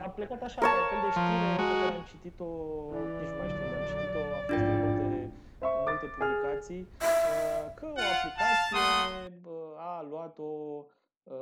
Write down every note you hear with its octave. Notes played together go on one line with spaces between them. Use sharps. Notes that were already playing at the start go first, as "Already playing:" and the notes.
A#4 C#5 A5
F3
G#3 F#4
E3 D5
A#1 D3 F#3
A1 F2 G#2 D4 F4 G5
C5 E5 C#6
D6 A6
G#4 F6
E5
F4 F#5
F5 A5
A3 A#3 F#5 C6 D#6